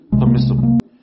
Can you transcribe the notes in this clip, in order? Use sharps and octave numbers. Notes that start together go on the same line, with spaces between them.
C2 C3 G#3
A#3
G#3
G#3
A#3